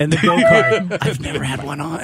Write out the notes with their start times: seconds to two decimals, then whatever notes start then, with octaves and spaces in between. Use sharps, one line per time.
0.25 D#6
0.30 A5
0.35 G#5
0.40 E5